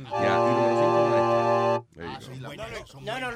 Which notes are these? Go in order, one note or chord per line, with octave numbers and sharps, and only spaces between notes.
A#2 F4 G4 D5 G#5 A5